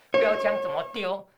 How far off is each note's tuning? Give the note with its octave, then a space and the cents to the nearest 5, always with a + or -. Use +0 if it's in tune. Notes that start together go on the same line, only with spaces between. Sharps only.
C#5 -35